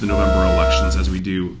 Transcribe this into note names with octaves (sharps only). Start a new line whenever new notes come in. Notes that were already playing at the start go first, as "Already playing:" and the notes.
C2 A#4 E5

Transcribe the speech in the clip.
the November elections, as we do